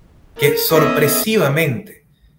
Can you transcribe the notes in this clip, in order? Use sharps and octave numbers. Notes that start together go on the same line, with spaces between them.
A#4
B3 C#4 G#4 D#5 E5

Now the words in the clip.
que sorpresivamente